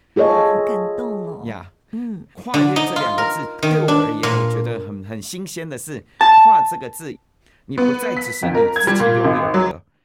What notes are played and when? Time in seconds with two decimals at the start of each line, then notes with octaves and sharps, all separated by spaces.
0.16 F4 G#4 A4 C#5 D#5
2.54 D3
2.76 D#4
2.96 F4
3.18 A#4
3.63 D#3
3.88 D4
4.23 A#2
6.21 A5
7.78 B3
8.17 B6
8.43 F2
8.55 A#4
8.76 G#6
8.87 G3
9.00 A#2
9.25 G#1
9.54 F#3